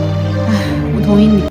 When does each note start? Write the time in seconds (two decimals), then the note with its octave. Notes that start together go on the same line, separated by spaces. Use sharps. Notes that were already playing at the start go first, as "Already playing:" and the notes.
Already playing: G2 D#3 D5
0.17 C5
0.55 D#2 D3
0.95 D#5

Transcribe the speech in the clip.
我同意你。